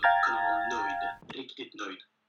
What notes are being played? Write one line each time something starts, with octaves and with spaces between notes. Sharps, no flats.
F5 G5 A#5 F6 G#6 A6